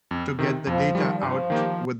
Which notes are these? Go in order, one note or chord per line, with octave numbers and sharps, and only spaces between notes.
F2
C3 D#3
F2 F3
D#3 G3
G3
G2 F3
D#3 A#3 D#4 G4